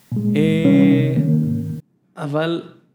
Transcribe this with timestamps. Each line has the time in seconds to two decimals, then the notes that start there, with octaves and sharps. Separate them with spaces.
0.12 A#2 G#3
0.38 C2
0.64 C3 G3 C#4
0.90 C3
1.16 D#3 A#3
1.42 G#2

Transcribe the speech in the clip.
אה, אבל